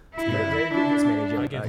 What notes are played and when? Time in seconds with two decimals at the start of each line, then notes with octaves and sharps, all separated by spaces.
0.15 E4
0.73 D4
1.02 D4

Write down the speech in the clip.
Yeah. very, very good risk manager. I can right?